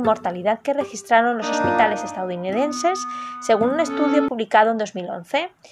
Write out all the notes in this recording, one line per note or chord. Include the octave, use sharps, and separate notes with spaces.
A#3 D4 D#4 D#6
B3
C#4 A4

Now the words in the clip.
mortalidad que registraron los hospitales estadounidenses, según un estudio publicado en 2011,